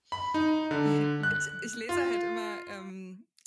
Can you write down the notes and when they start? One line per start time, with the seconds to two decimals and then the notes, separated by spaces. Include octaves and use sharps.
0.12 B5
0.34 D#4
0.71 D3
1.23 F#6
1.89 F4